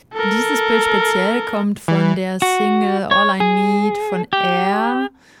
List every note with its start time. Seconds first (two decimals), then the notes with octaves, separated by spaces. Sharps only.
0.14 A4 A#4
1.88 E3
2.42 F#4
3.11 C#5
3.40 G#4
4.33 G4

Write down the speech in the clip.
Dieses Bild speziell kommt von der Single All I Need von Air.